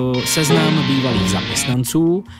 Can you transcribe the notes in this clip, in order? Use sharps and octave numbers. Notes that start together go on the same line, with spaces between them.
C3 A#4
A#2 F#3 A3 A#3 G#4
G2 F#3
C#3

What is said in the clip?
seznam bývalých zaměstnanců